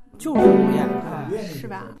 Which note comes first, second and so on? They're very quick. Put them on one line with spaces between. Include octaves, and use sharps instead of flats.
A3 F#4 B3 G3